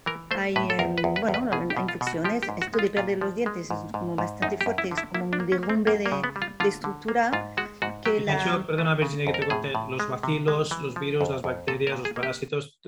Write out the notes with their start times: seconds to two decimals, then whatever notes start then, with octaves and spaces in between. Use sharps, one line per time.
0.06 E3 A#4
0.31 A3 C5
0.56 A2 B4
0.70 A4
0.79 E2 A#4
0.98 B4
1.04 E2
1.16 B4
1.29 E2
1.34 B4
1.52 B2 G#4
1.70 G4
1.77 B2
1.88 F4
2.01 B2
2.07 F#4
2.24 F3 G4
2.43 G4
2.49 G#2
2.62 F#4
2.74 G#3
2.79 F4
2.97 A#2 F4
3.21 F3
3.46 G#3
3.71 G#2
3.94 G#2
4.18 G#2
4.42 F#2 D#4
4.61 G4
4.66 F#2
4.78 E4
4.91 D3
4.98 E4
5.14 A#3 E4
5.33 D4
5.40 A#3
5.52 C#4
5.63 A#3
5.69 C4
5.87 F#2 A#3
6.06 A#3
6.12 C#3
6.24 B3
6.36 G3
6.42 F4
6.60 D3 F4
6.84 D3
7.08 A#3
7.33 G#2 F4
7.57 G#3 F#4
7.82 G#2 F#4
8.06 F#3 G4
8.29 F#2
8.54 F#3
8.78 A3
9.02 C#3
9.27 F2
9.34 A#4
9.42 A4
9.50 A2 G#4
9.75 A2
10.00 G#3
10.23 C3
10.48 G#3
10.71 E3
10.96 F3
11.21 F2
11.44 F2
11.68 A#2 A4
11.87 A#4
11.92 A#2
12.05 G#4
12.16 A#3
12.23 G4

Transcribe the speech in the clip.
hay, em, bueno, hay infecciones. Esto de perder los dientes es como bastante fuerte, es como un derrumbe de, de estructura. Que de hecho, perdona Virginia que te corte, los bacilos, los virus, las bacterias, los parásitos,